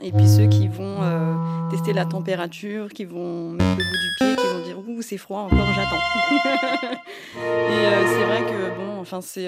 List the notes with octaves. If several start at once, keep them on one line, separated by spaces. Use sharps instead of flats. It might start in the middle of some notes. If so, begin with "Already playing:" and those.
G#2
E3
F#2
A6
G#6
C4
B4
C2 F5 C6
A#2 F4 F#4 A4 A#4 D#5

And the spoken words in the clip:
Et puis ceux qui vont euh, tester la température, qui vont mettre le bout du pied, qui vont dire Ouh, c'est froid encore, j'attends. et c'est vrai que, bon, enfin, c'est.